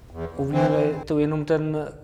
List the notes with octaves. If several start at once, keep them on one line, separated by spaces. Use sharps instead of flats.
E2
E3 C4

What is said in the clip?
ovlivňuje to jenom ten,